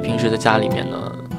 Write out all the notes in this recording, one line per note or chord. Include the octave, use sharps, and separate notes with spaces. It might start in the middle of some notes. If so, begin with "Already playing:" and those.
Already playing: F2 D3 A3
C3 F3 C4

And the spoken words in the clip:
平时在家里面呢，